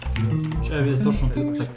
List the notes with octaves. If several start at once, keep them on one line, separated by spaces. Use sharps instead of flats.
C2
A2
D#3
A#1
C3
G#3
D#1
D4